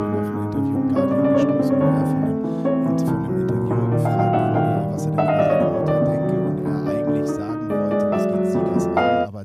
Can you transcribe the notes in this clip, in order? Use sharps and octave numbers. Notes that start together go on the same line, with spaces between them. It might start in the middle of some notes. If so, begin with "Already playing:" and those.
Already playing: G#2 G#3
G#3
G#2
C#3
C4
G3 C#5
D5
C#3
D5
C#5
D3 D5
D5
C4
C#5
D#2 C#5
C4
A3
E3
C4 C#5
E3
C2
F#3
A#2
A#2
D#3 D5
F5 G5
F#3
F5 G5
G#2 E5 F#5
D#3 F5 G5
G3
D#3
G2 E5 F#5
D#5 F5
G3 D5 E5
C#5 D#5
F2 C#5 D#5
C#5
D#3
D5
C3
F#3
D2
D2
D3 D5
D2
D#4
D#4
G#3 D5
G#3 D5
F#3 D5 E5
F#3
F2
F2
B3 D#5 F5